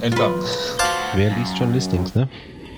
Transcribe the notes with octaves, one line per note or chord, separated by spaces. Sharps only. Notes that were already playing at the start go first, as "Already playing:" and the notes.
F4 B4
F#4 C5 F5 A5 D6
F#2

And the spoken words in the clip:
entgangen. Wer liest schon Listings, ne?